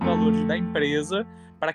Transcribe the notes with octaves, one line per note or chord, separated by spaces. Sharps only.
F2 A3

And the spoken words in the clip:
valores da empresa para